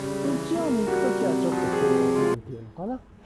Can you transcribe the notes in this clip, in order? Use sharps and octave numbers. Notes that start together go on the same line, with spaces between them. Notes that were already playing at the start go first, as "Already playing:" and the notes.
Already playing: C#3 G3
E3
A#3
G3 F#4
C3
F3 F#4
G4
G#4
C3
G#3 F4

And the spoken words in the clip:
日曜に行く時はちょっとこう、なんていうのかな。